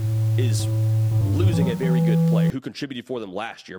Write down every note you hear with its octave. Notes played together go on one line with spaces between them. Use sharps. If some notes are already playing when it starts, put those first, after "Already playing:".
Already playing: A2
A2
A2
G2
A2
E3
F#3
E3